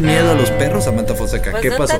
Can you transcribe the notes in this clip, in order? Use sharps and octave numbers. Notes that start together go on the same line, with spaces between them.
A2 C5 F#5